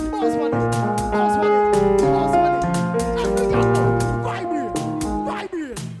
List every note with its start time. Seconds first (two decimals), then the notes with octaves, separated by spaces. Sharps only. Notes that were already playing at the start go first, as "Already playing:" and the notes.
Already playing: D#4
0.22 A#3
0.53 A#2
0.82 G#3
1.12 G#3
1.42 G#4
1.73 G3
2.03 C#3
2.33 F4
2.64 F3
2.94 A#3
3.24 G3
3.54 A#2
3.84 A#2
4.14 F4
4.44 F4
4.75 D#3
5.05 G#3